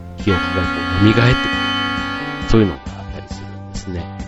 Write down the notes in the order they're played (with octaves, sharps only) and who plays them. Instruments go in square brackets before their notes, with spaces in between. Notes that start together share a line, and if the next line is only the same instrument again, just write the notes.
[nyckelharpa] B3 C#4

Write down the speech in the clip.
記憶がこう蘇ってくるというか、そういうのがあったりするんですね。